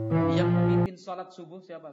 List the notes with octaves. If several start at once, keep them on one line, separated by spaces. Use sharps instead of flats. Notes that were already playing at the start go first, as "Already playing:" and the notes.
Already playing: A2
E3
G2
A2
A#2 F3